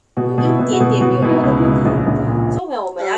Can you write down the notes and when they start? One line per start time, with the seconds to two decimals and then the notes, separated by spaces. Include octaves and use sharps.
0.17 B2 F#4
0.38 B2
0.45 E4
0.59 B2
0.73 F#4
0.80 B2
1.01 B2 F#4
1.22 B2 E4
1.29 D#4
1.43 C#2
1.57 E4
1.65 C#2
1.85 A#1
2.07 A#1
2.27 A#2